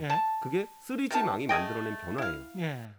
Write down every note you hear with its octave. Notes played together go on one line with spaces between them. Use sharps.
A5
C3 D#3 A5
A3 G#4 D#5 G5
E4 F5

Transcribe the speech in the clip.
예. 그게 3G망이 만들어낸 변화예요. 예.